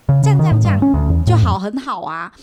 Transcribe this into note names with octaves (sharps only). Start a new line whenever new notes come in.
C#3
C#3
D#3
A2
G2
C#4
D2
E2
A2
F2